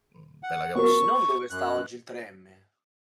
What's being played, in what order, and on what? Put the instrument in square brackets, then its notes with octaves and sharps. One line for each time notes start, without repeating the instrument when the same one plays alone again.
[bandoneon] F#5
[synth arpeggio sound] B3 F#4 A#4 [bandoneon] C#6
[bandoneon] F#2 F#6